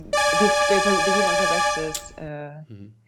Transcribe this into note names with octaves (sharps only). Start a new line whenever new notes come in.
D5 G#5